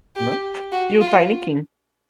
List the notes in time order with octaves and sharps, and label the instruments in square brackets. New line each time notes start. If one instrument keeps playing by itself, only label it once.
[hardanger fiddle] G4
F#4
F4